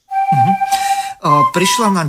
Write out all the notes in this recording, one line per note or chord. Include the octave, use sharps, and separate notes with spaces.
G5
C6
B5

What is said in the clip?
Mm-hmm. Prišla na